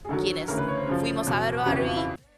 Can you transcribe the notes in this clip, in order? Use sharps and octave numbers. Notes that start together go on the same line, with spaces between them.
G#4
G2 D#3 F#3 A4
D2 C#3 E3 A#4
B4
C#5
C5
F#2 C#3 F3
E2 B2 F#3
F2 C#3 E3 G4
F#4
F4
E4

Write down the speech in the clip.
quienes fuimos a ver Barbie,